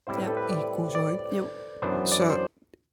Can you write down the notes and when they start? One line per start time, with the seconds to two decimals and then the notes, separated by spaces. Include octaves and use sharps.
0.07 A2 G3 C4 E4 C5
0.17 B4
0.27 A4
0.37 B4
0.52 D5
0.95 D5
1.82 F#2 E3 B3 D4 C5
2.12 D5
2.30 C5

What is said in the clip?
i gods øjne. Jo. Så